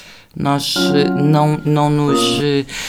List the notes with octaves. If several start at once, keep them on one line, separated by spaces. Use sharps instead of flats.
F#3 C#4 F4 F6
B2 A#3 C#4 F4 D#6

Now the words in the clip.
nós eh, não, não nos